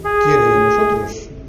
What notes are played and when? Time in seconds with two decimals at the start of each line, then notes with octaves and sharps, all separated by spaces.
0.04 G#4